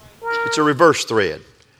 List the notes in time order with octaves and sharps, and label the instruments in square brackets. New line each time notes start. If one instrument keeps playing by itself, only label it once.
[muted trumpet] A#4